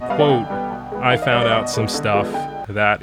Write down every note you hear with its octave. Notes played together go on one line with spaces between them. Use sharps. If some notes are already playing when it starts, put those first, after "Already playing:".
Already playing: B2 D#5
G3 B3 F5
D5
D3 G5
G3 B3
B2
G#3 B3
D#3 F5
D#5
G3 B3 D5
D5
B2 D#5
G#3 B3
D3
F3 G#3 B3
D3 G5